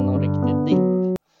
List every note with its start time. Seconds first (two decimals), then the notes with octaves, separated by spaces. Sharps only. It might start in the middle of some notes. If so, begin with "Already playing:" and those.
Already playing: G2
0.15 D3
0.43 B3
0.71 F#3